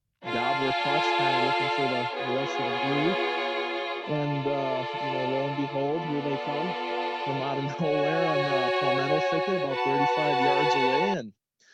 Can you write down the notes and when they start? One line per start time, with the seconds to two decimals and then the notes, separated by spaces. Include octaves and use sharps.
0.24 F4 A4 D5 F5 G#5
2.13 B3 F4 G#4 C#5
4.02 F4 A4 D5
5.91 B3 F4 A4 D5
7.79 F#4 C#5 G#5
9.68 F#4 B4 F#5 A5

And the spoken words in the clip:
gobbler putts, kind of looking for the, the rest of the grew. And, uh, you know, lo and behold, here they come from out of nowhere on uh, palmetto thicket about 35 yards away. And